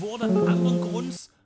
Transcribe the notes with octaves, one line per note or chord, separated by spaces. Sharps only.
A3
F#3
G#4
F3